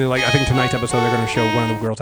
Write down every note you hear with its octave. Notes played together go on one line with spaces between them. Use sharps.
D#5 G#5
F#4 C#5
F#4 A4
D#4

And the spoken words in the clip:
to like I think tonight's episode they're going to show one of the girls